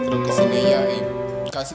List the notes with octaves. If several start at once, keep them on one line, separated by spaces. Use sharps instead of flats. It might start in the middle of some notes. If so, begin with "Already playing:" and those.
Already playing: B3 C5
B2
C5
G3 D5
G3